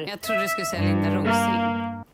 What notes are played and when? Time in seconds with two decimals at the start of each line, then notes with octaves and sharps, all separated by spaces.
0.25 E5
0.76 G2
1.23 A#3